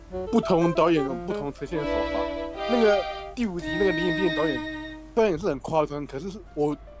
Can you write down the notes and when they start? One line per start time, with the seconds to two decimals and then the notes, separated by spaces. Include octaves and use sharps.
0.12 F#3
0.27 A4
0.43 E5
0.61 C5
0.75 E4
0.97 G4
1.09 F3
1.30 G#3
1.73 D4 E4 B4 E5
2.54 G4 D#5 F5 G5
3.61 D#4 A#6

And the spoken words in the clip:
不同导演有不同呈现手法，那个第五集那个林影片导演虽然也是很夸张，可是是我